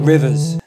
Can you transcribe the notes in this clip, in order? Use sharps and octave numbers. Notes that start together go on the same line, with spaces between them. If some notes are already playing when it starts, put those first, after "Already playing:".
Already playing: D3
E3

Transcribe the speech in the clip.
rivers.